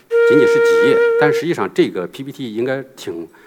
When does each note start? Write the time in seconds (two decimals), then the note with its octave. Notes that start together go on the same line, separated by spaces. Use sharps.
0.12 A#4